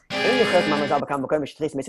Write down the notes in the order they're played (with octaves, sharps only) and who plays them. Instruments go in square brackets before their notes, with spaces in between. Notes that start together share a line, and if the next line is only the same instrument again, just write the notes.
[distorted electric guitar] G#3 G5 [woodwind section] C4 G4 [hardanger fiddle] G#4 [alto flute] D5